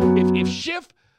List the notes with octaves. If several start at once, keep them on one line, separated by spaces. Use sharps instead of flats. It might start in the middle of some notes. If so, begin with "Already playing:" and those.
Already playing: F#2 F#3 B3